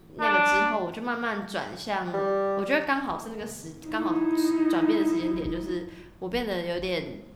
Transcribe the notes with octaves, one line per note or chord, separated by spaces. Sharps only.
D4
G3
D#4 E4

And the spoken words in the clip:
那个之后，我就慢慢转向。我觉得刚好是那个时刚好转变的时间点，就是我变得有点